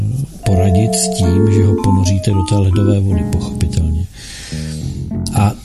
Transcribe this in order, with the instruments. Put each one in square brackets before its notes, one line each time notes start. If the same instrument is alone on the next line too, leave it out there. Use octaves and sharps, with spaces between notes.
[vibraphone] F#3 A4 E5 F5
A3 A#3 C#4 F4 G#4 A4
B3 C4 A5
D#5
D#4 A5
B3 C4 E4 F#4
[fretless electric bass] D#1 B1 G#3 D4
D#2
F1 C#2
F1 F#2 A3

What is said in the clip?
poradit s tím, že ho ponoříte do té ledové vody, pochopitelně. A